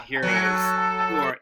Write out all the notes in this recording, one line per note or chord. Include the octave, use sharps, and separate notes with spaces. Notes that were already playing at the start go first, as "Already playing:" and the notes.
F#3 A4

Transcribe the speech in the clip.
heroes who are